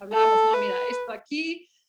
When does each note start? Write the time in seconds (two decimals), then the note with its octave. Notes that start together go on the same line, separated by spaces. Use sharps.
0.13 A4
0.53 B4